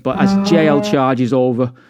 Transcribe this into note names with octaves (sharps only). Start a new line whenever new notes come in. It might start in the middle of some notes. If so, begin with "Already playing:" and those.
G3
G#3